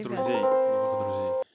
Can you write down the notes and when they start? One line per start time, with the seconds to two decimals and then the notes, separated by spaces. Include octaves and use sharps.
0.17 C4
0.26 B4
0.34 A#4
0.43 C4
0.51 C5